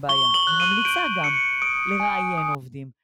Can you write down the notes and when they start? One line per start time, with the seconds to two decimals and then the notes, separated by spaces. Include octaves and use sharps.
0.09 C#6 G7
0.34 F#7
0.47 F#6
0.60 D#7
0.85 G6 D7
1.23 C#6 C#7
1.62 D#6 D7
2.00 G#5
2.38 D#6